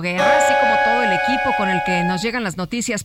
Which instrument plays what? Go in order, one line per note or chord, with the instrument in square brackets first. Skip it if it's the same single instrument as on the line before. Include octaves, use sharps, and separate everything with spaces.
[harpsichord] C#4 D4 [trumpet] F#5 [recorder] G#5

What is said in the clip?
Guerra, así como todo el equipo con el que nos llegan las noticias.